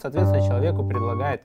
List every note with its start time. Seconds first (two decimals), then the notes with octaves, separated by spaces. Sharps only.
0.16 G2
0.94 C#6